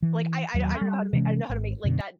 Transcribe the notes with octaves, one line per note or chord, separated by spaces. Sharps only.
E3
D#2 F#3
G3
C3 E3 G#3 C#4
G#1
F#2 B2 D3